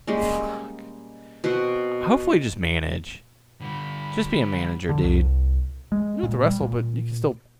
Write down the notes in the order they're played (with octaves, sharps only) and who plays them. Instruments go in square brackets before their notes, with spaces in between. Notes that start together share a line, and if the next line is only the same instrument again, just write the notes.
[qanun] G3 G#3 A#3 C#4
B2 B3 C4 F#4
[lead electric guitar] D3 G3 [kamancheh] B5
[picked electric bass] D3
C2
G#3
A#2
G3
A#2